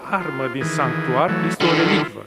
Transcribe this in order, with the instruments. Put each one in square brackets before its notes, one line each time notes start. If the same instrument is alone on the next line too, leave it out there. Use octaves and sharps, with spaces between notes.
[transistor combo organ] F4
D#3 E3 G#4
E3 F#3 A3
[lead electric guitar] D3 D#3 [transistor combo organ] E4 F4